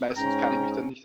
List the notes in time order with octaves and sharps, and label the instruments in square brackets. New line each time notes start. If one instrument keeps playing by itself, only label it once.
[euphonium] G#2 [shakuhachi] C#4 [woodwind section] G5 A#5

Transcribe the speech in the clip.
meistens kann ich mich dann nicht